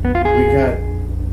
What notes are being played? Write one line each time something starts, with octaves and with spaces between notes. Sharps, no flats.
B3
F4
G#4